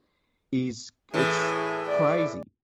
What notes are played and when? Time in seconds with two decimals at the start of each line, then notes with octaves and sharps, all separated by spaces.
1.14 A2 E3 G#4
1.88 D5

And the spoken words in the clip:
is it's crazy.